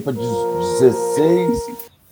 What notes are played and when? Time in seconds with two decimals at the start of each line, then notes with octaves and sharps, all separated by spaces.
0.16 A#2 F3 A#3 A#4
0.53 A#4
0.91 A#4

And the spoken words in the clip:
para 16